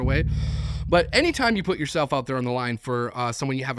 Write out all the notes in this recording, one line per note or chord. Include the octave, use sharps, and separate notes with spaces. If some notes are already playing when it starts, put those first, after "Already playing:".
A1 D2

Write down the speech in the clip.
of way. But anytime you put yourself out there on the line for uh, someone you have